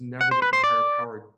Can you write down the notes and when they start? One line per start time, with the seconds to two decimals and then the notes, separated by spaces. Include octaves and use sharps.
0.21 F#5
0.31 C5
0.42 B4
0.53 C5
0.64 D5